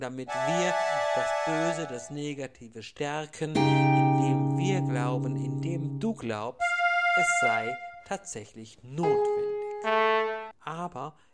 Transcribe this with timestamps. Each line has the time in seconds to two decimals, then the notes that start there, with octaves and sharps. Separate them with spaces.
0.28 D5 E5 F#5 G#5 A5
3.55 C#3 D#4 G4 G5
6.61 F5
9.03 G#4
9.84 A3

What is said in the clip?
damit wir das Böse, das Negative stärken, indem wir glauben, indem du glaubst, es sei tatsächlich notwendig. Aber